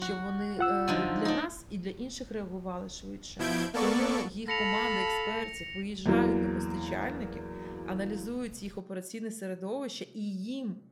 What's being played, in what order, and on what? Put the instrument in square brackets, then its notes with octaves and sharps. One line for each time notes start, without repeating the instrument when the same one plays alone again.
[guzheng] F#4
[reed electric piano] F4 F#5 E6
[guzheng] D3 F3 D#4
D4 D#4
[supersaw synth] B2 F3 E4 G6 G#6 D7
A#3 B3 A4 D5 C#6
[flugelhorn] A4 [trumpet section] F5 A5 B5 [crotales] A#6 C#7 F7
[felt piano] E2 E3 F#3 A#3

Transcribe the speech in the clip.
щоб вони е, для нас і для інших реагували швидше. Тому їх команди експертів виїжджають до постачальників, аналізують їх операційне середовище і їм